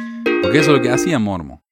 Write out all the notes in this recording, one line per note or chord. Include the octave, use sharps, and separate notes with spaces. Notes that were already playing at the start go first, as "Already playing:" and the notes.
Already playing: A#3
D4 F4 G#4 A#4
C5
D4 F4 G#4 A#4
D4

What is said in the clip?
Porque eso es lo que hacía Mormo.